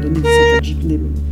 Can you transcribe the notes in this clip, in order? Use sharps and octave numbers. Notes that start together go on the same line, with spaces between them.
A#4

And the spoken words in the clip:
donner des antalgiques, des